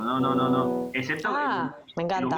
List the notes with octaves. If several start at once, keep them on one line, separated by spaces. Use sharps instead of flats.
E2 B2 F#3 B3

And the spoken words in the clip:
No, no, no, no. Excepto Ah, el, me encanta.